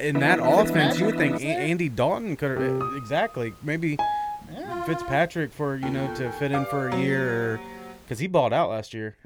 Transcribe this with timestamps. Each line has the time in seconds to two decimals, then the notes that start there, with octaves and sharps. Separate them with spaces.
0.15 E3 B3 D4 E4 D#5 E5
2.56 C3
2.81 D#6
3.99 G#5
4.68 F4
5.83 D#2 B3 F4
6.07 A4 C#6 G6
6.24 G#5 G6
6.53 G4 B4 D5 F5 D6
6.92 F#3 A#3 G4 C5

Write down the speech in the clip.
in that offense, you would think A- Andy Dalton could exactly maybe Yeah. Fitzpatrick for you know to fit in for a year because he balled out last year.